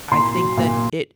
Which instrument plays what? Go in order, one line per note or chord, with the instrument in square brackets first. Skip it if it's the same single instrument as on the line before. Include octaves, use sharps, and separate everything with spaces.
[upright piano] A#2 C6
F#3
A#2